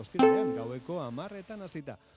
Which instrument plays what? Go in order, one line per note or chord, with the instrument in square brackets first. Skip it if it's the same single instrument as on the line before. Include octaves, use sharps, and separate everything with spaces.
[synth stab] C4 A4